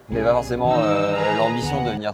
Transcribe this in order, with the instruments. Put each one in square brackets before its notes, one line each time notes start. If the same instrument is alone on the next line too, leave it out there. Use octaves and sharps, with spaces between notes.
[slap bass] B1 C3 C#4 [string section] G#4
[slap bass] D#3 E3 [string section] D#4 E6
[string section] G#4 B4 A#5
[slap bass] D#2 D3 B3 [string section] F#5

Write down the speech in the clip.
mais pas forcément l'ambition de devenir